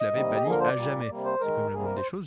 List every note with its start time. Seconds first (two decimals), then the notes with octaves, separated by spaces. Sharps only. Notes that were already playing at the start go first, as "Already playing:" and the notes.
Already playing: D#5
0.11 C3 D#3 G3 A#3
0.36 G4
0.43 D3 F3 A#3 G#4
0.51 A#4
0.60 C5
0.68 D5
0.75 A#2 G3 A#3
1.09 C3 G3 A#3
1.25 C5
1.41 D#3 G#3 A#4
1.74 C3 G3 A#3 G#4
1.85 A#4
1.96 C5